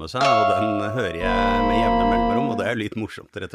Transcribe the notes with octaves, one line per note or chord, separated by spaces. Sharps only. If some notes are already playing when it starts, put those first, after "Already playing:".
C#5 E5 F5
D#1 A#3 C5 B5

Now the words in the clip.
med seg, og den hører jeg med jevne mellomrom, og det er litt morsomt, rett